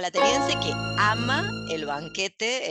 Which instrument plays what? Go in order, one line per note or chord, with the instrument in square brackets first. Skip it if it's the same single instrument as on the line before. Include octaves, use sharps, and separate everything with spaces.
[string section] A1 F6 [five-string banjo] C#4 F4 C#5